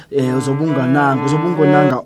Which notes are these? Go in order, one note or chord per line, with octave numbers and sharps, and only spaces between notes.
D3
E3
D3
F#3